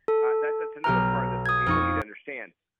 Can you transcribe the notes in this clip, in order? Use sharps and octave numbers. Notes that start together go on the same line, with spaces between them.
A4
B1 G4 A#5 F6
D#6 G#6
F2 D#4 C#6